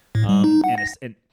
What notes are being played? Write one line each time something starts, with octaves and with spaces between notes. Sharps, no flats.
A2
G3
D#4
F#5
A#6